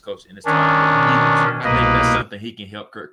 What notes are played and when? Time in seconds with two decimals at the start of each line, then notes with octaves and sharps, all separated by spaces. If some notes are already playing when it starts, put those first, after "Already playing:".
0.46 D#3 C#4 D4
0.93 B2
1.64 C2 B2 A#3 B4 D#5